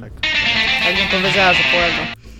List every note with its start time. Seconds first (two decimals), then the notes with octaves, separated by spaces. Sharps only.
0.24 D#4
0.35 D4
0.46 A#3
0.56 A3
0.67 C4
0.82 A3
0.96 G3
1.11 F#3
1.25 D3
1.35 A#2
1.40 C3
1.54 A#2
1.65 C3
1.76 A#2